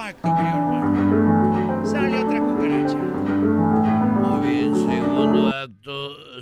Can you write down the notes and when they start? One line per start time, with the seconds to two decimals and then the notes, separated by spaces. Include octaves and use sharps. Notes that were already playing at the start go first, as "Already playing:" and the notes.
0.24 E3
0.39 E3
0.53 D4
0.67 B3
0.82 G2
0.97 G2
1.11 A3
1.26 E3
1.40 F#3
1.54 F#3
1.69 C4
1.84 A3
1.98 F#3
2.12 A4
2.27 D4
2.41 B3
2.56 D3
2.71 G4
2.85 C4
2.99 F#3
3.14 G2
3.28 G2
3.42 A3
3.57 E3
3.71 A2
3.86 A2
4.01 B3
4.15 G3
4.29 D3
4.43 D3
4.59 A3
4.73 F#3
4.87 F#2
5.02 D4
5.16 A3
5.31 F#3